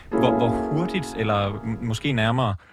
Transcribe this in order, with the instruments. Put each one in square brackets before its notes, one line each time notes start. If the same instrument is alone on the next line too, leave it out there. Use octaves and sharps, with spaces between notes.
[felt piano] A#3 C#4 E4 F#4 G#4 A4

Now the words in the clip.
Hvor, hvor hurtigt, eller måske nærmere,